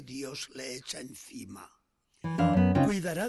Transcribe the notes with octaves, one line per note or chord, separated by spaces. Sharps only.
E3
F2 E3 D4 F5
F#2 B3
C#3 C4 D#4 F4 G5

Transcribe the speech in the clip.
Dios le echa encima. Cuidará